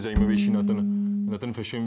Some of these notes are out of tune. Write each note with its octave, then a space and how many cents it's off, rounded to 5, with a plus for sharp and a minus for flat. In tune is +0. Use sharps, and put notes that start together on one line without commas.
G#3 -35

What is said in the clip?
zajímavější na ten, na ten Fashion